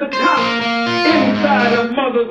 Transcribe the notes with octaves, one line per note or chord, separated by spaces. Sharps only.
C5
A#3
A#3
F4
G#2
G#2
A#3